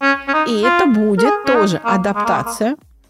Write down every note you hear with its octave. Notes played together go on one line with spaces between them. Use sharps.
C#4
C#4
D#4
F4
A#4
G#4
C#4
D#4
A#3
G#3
A#3
G#3
A#3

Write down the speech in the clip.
И это будет тоже адаптация.